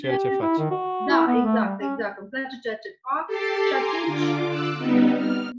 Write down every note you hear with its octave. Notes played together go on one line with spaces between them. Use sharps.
G4
E4
D#3
F#4
E4
B3
A3
G3
C#4
G4 A4 D6 A6 C7
G#5 A#5 C6 D6
D3 F4 D6
D6 E6 F#6
G3 B3 D#4
F6